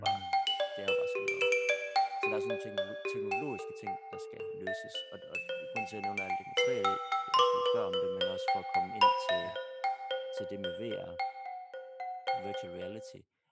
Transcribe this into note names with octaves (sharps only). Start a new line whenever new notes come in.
G5 G7
G5
F#7
D5
B4 E7
G4
D7
B4 E7
D7
D5 D7
G5
G4
D5
D5
G4
G5 E7
A4
G5
A4
A4
E5
C5 F#7
C5
E7
C5
G5 E7
G5
D7
G5
B4 C7
G5 E6
G5 E6
C6
B4 D6
B4
B4
C5
G5
G5
C5 B5
E5
C5
G5
C5
C5
C5
C5
G5
F#5
C5
F#5
C5 G5
C5
C5